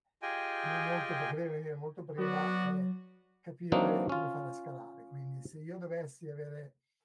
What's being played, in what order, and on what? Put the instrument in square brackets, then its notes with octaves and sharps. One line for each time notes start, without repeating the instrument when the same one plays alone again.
[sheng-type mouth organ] F4 G4 G#4 D#5 G5 G#5
[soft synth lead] F#3 [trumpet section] B3 F#4 D5
[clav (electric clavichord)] E3 F#3 A#3 C4 D4 D#4
C#4 F4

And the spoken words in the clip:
molto, perché deve venire molto prima, è capire come fare a scalare. Quindi se io dovessi avere